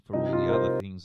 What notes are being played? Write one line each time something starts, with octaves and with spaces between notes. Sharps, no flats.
C2 C3 F3 D#4
F4
A#4
C5